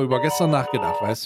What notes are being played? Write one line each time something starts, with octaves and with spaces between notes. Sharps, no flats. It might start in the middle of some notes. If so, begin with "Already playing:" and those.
Already playing: G#4
D5 A#5
F#5 B5
B4
G#4 A#5
A5
D5 A#5